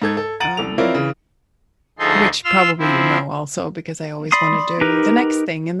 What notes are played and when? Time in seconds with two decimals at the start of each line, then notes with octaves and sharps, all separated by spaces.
0.02 G#2 A4 G#6
0.17 A4
0.40 F#5 A#5 A6 D7 D#7 F#7
0.57 C2 A4 F7
0.78 C4 E4 F4 A#4 C#5 D5
0.95 C#3 E3
1.99 D2 F3 D#4 G#4 A4 C6
2.44 F4 C6 E6 F6
2.79 F3 C4 E4
4.32 D5 B5 C6 D#6
4.81 D#4 G4 A#4 B4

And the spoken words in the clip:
um which probably you know also because i always want to do the next thing and